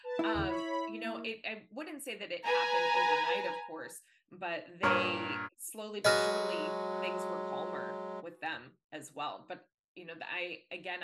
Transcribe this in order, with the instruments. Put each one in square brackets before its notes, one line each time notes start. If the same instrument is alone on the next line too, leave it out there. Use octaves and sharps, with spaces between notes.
[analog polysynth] B4 A5
[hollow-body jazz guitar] E4
[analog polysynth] D#2 C#3
C#5 B5 B6
A#3
[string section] B4 G#5 A#5
[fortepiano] G2 A#2 A#4 C#5 A#5
[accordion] F#3 G#3 [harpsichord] F#4 G#4 B4 [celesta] D#5 F6 A#6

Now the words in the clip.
um you know it i wouldn't say that it happened overnight of course but they slowly but surely things were calmer with them as well but you know i again